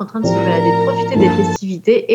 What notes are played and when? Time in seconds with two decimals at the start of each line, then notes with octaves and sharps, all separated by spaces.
0.23 A2 F3 C4 G4 A#4 D5 A#5
1.15 G2 F3 A#3 F4 A4 A#4 A5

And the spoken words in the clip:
en train de se balader, de profiter des festivités.